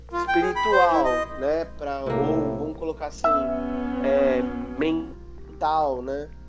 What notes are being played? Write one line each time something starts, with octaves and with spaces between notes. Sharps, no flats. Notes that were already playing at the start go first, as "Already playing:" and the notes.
F4
G5
G#4
B5
C5
E4
D#5
A2 C3 A#3 A4
B3 C#4 E5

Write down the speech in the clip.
espiritual, né? Pra, ou vamos colocar assim, é, mental, né?